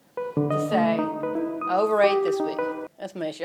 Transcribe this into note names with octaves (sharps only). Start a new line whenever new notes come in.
B4
D3
D#5
A3
D#4
B4
E4
D#6
G4
D#4
B4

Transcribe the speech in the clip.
to say, I overate this week. That's my issue.